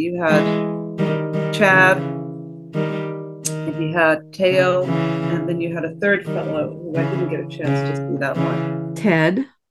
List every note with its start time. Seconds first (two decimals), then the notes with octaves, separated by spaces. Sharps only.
0.29 E3 G#3
0.99 D#3 G3
1.34 D#3 G3
1.69 C#3 E3
2.74 D#3 G3
3.45 D#3
4.50 C#3
4.85 C#3 E3
6.25 D#3 G3
6.95 C#3 E3
7.65 C#3
8.35 C#3 E3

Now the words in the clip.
You had Chad, and you had Teo, and then you had a third fellow who I didn't get a chance to see that one. Ted.